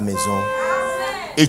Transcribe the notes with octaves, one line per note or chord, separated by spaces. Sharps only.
C5